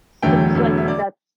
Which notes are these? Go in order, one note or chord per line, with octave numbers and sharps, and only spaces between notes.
E1 E2 D3 F#3 A3 G5
E1 E2 D3 F#3 A3
E5
D5